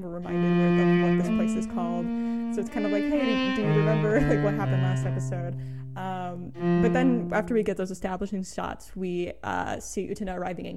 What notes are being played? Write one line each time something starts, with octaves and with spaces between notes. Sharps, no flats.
F3
A3
A#3
D4
C4
D#3
D3
C3
F3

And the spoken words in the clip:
We're reminded where, of what this place is called. So it's kind of like, hey, do you remember like what happened last episode? Um, but then after we get those establishing shots, we uh, see Utena arriving in